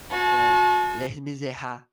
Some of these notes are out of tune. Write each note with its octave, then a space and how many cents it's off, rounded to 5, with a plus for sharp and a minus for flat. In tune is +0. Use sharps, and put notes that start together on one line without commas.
F#4 -35 A5 -40